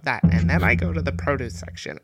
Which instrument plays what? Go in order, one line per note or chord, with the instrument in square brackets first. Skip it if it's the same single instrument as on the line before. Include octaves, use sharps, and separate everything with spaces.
[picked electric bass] C2 F2 E3 F3